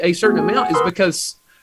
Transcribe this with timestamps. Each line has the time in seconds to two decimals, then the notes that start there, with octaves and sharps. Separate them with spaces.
0.24 A3 B3 F#4 G#4
0.39 G#4 G#5
0.57 F#5
0.74 A#4 B4 B5 C6 D#6 E6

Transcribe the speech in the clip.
a certain amount is because